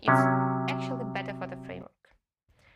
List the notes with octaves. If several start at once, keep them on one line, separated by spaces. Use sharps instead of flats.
C3 F#3 C#4